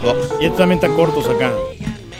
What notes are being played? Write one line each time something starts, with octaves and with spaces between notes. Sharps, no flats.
C#3 B4
A4
F#3 A#3
A4
D#3 G#4
A4
G3 A#3 A#4
C5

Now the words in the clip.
No. Y estos también están cortos acá.